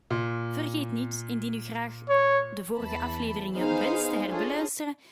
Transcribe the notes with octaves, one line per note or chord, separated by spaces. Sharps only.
A#2
C#5
E2 E3 A5 B5
B3 D#4 G#4 C5 F5
D4 F4 G#4 A4 C#5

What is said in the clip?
Vergeet niet, indien u graag de vorige afleveringen wenst te herbeluisteren,